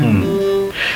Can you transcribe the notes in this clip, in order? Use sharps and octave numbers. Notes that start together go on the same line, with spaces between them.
G3
G3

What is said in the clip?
ん。